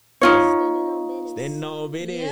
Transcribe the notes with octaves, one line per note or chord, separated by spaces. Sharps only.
D#4 F4 C#5